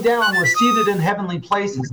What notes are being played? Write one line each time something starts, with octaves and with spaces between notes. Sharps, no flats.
F#6
A6
B6
D#6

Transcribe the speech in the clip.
down. We're seated in heavenly places.